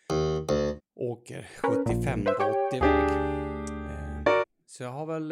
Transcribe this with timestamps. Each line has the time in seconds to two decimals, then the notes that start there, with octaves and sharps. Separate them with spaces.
0.10 D#2
0.49 D2
1.64 C#4 A#4 B4
1.86 A#1 A#2
2.26 B4 C5 E5
2.40 G4 C#5 G5
2.81 D2 D4 G4 G#4
4.26 F#4 A#4 D5